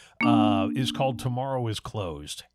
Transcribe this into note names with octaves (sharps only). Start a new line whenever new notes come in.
A#3 D4